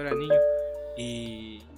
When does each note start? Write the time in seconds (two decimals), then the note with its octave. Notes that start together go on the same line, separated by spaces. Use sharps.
0.11 A4
0.30 D5